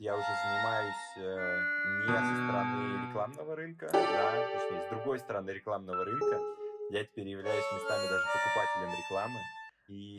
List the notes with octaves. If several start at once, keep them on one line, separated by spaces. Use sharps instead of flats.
F5 A5 A#5
D4
B2
G4 A4 D5 G5
E6
G#4
A4 C#5
C#4 F6
D5 A#5
A5